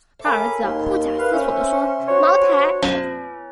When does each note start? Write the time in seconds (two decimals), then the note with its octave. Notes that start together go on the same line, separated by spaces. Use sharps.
0.25 C#3 A4 A#4 F5 G#5 B5
0.62 D#2
1.18 B4 F5
1.33 C#4 C5 E5
2.07 D4 F#4 C5 C#5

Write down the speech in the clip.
他儿子不假思索的说茅台。